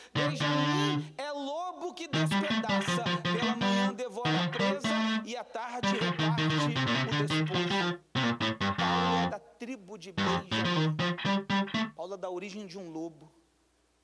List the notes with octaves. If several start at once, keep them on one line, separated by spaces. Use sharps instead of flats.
D3
D3
D#3
G3
A3
G3
F3
F3
F3
A3
G3
D#3
F3
G3
A3
G3
F3
D#3
D#3
D#3
D3
C3
A#2
C3
D3
D#3
F3
G3
F3
C3
A#2
A2
G2
F2
G2
F2
A2
F3
D#3
F3
G3
G3
A3